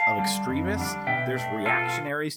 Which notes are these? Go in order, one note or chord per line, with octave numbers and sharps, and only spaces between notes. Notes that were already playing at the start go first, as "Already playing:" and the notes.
Already playing: F5 A5
D3 G3 D4
F2
D3 G3 D4
B2 E5 G5
A3 D4
B2 F4 A4
F4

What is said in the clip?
of extremists, there's reactionaries